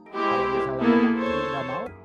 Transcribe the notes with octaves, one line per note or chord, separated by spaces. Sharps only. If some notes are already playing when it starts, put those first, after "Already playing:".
G#3 E4 G4 C5
A#3 B3 E4 G#4 A4
A4 C5 C#5